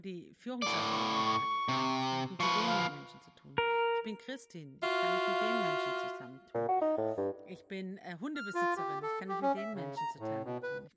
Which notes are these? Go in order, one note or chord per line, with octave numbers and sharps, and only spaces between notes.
A2 D5
C#6
C3
F3 B4 C#6
F5
A#4
F4 F#4 E5 F5
A#2
F#4
D#4
A2
G2
F6
F4
G4
A4
G4
C#4
E5
C#3
A#5
A2
B2
B4